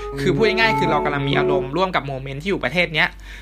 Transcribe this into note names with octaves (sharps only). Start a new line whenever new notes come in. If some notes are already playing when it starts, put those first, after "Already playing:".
Already playing: G#4
C#3
F#3 A3
C#3 A4
F#3 A3
C#3
F#3 A3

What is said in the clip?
คือพูดง่ายๆคือเรากำลังมีอารมณ์ร่วมกับโมเมนต์ที่อยู่ประเทศเนี้ย